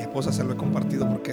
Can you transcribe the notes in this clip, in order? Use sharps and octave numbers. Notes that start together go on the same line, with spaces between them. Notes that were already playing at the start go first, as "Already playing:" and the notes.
Already playing: F5
A2 E3 G#3
C3 E3 G#3
B2 G#3 E5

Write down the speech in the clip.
esposa se lo he compartido porque